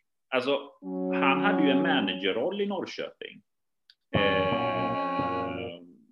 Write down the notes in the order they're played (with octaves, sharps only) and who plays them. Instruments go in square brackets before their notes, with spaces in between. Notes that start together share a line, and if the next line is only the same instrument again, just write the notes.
[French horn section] F#3 C#4
[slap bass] G#1 F2 G#3 [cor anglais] C#4
[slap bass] B1 A#2 A#3
F#2 A#2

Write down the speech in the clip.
alltså han hade ju en managerroll i Norrköping. Eh,